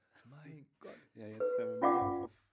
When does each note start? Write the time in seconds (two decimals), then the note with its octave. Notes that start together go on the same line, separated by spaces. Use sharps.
1.40 B4
1.82 C#4 F4 D5 F5 F#5 D6